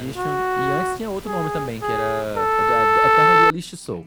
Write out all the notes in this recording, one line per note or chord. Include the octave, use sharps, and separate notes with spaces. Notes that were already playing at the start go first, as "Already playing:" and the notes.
F#4
G#4
G#4
A4